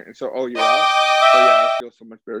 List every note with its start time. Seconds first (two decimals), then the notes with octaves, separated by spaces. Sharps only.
0.57 D#5 G5 D6
1.22 E5